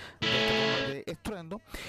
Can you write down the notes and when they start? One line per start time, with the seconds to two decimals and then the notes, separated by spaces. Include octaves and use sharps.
0.23 A3 C#4 E4